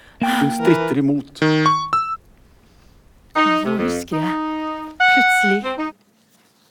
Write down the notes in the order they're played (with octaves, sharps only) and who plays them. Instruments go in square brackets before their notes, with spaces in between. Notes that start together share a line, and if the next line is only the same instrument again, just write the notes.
[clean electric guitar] A#3 G5
[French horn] E3 [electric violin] A#4 B4
[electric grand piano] D#3
C#6
E6
[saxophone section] D#4
C3
F2
D#4
F#5
C4
D#4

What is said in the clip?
Hun stritter imot. Nå husker jeg. Plutselig.